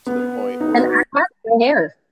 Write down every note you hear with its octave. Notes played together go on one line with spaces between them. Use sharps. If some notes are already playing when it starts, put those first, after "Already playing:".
B3
D#4
F#4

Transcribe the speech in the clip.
to the point where I have gray hair.